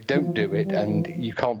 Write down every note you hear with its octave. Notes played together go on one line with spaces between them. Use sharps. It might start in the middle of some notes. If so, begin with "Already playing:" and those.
F3
F3
F3
E3
G3
F3
E3
F3
F3